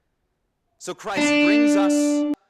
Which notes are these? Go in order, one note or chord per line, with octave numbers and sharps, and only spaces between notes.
D4